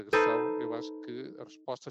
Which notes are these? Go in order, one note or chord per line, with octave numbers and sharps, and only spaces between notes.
D#4 A4 B4 C5